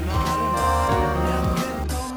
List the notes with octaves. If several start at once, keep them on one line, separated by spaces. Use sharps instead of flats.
D#2 C4
A#3 C5 D5
D#2 F#4 A#4 C#5
F3 C4 D#5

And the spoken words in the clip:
male male. Mi ha detto